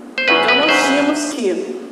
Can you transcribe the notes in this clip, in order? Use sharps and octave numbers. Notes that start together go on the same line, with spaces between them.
C5
E2 C#3 F#3 B4
B4
B4
E2 C#3 F#3 C5